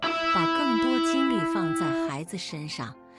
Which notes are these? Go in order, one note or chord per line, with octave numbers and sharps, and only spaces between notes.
E4 E5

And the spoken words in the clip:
把更多精力放在孩子身上，